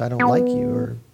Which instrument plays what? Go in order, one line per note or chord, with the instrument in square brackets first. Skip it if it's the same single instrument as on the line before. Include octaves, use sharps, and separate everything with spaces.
[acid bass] B3